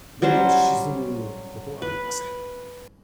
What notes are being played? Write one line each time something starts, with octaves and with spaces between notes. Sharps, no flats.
F#3 G3 C#4 C5
B4